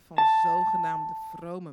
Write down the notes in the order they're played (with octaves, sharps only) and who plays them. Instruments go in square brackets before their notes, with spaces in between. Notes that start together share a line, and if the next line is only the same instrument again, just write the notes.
[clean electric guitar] A5